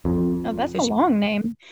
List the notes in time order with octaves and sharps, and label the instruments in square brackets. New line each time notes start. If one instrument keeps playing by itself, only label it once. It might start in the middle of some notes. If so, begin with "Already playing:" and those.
[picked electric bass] F2